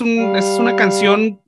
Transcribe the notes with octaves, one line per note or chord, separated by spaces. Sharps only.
G3 F5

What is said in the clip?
un, esta es una canción